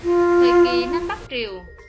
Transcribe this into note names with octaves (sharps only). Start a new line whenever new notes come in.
F4